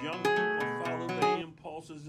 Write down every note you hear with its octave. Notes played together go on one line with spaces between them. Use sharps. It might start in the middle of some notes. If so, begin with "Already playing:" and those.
Already playing: B2
F#3
G#4
A3
B2
B2
F#3
G#4